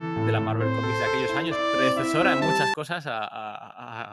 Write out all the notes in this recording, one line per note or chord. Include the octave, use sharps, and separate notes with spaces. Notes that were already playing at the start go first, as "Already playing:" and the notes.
Already playing: E3 A4
A2
A2
C4 C5
A4
A4
E4
E4 D5
C4
E4 E5
C4
G3 A5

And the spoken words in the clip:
de la Marvel Comics de aquellos años, predecesora en muchas cosas